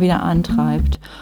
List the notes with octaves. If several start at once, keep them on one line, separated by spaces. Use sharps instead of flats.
F#3
B3
A#3
C#2